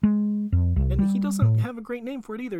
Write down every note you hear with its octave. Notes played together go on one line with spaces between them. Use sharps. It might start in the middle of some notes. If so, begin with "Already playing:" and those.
G#3
F2
C2
G3
A2